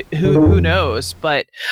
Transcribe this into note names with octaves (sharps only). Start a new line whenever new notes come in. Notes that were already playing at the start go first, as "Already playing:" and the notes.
D3
D#3
F2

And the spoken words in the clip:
Who who knows? But